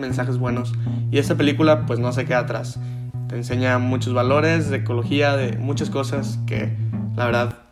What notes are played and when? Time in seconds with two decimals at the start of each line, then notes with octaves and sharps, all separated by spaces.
0.10 B2 C4 D4
0.48 A#2 A#3 C4
0.86 A#2 A#3 C4
1.24 A#2 F#3 G#3
1.43 F#3 G#3
1.62 A#2 F3 G3
1.82 D#3 F3
2.00 B2 D#3
2.38 B2
2.76 B2
3.14 B2
3.52 A2 D3
3.89 A2 D#3
4.27 A2 F3 G3
4.66 A2 F#3 G#3
5.03 A#2 F#3 G#3
5.41 A#2 G3 A3
5.74 A#3
5.79 A#2 G3 A3
6.17 A#2 G#3 A#3
6.55 A2 G#3 A#3
6.93 A2 G3 A3
7.24 A3
7.31 A2 G#3 A#3